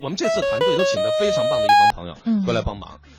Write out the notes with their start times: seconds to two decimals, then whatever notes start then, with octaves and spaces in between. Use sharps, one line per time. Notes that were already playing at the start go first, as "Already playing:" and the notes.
0.24 E5
0.42 C#5
0.61 B4
0.79 C#5
0.96 D#5
1.69 G#5